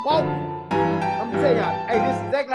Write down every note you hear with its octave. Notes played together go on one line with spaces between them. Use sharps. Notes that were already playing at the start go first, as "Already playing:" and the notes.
Already playing: A5 B5
F#2 D3 F3
G2 E3 G3 G#5 A#5
G5 A5
G2 E3 G3
G5 A5
G#2 F3 F5 G5